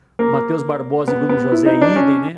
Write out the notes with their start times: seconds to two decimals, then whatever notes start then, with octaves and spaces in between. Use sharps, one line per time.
0.19 A#3
1.08 B3
1.29 B3
1.52 E4
1.66 D#4
1.82 D4
1.96 C#4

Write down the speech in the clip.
Matheus Barbosa e Bruno José idem, né?